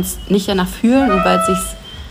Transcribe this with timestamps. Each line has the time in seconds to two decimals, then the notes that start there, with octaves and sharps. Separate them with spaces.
1.01 F#5
1.09 D#5
1.17 E5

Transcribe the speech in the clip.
uns nicht danach fühlen und weil es sich